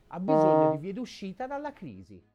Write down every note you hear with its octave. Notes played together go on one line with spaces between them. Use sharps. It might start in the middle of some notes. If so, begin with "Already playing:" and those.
D#3